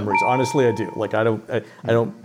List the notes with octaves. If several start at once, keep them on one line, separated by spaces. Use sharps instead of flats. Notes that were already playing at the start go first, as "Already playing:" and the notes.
A5 A#5 D7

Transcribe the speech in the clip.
memories. Honestly, I do. Like I don't. I, I don't.